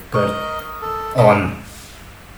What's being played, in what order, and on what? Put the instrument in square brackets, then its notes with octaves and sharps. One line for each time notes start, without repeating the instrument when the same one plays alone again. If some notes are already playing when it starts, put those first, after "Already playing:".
[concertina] A#4 D#5 [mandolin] C#6
[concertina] A4
[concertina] C#4 [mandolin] B4 D#5 A5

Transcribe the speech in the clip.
kar on.